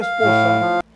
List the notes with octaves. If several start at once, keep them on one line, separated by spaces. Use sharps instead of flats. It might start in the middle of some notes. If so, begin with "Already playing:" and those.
Already playing: F5
A2
F3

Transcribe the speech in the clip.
esposa,